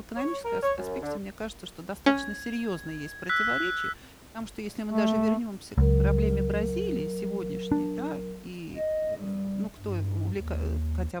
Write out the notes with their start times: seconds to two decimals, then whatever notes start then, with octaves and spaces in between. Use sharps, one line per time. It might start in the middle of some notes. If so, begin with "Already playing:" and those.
0.17 C#5
0.45 A#4
0.63 C#5
0.78 F#2
1.02 D3
2.06 C#4 G#6
3.29 E6 F#6 B6
4.87 A3
5.78 C#2 F#3 A#4
7.72 D4
8.76 D#5
9.18 G3
9.78 G2
10.34 D#2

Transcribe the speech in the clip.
экономическом аспекте, мне кажется, что достаточно серьезно есть противоречие, потому что если мы даже вернемся к проблеме Бразилии сегодняшней, да, и э, ну, кто увлека... хотя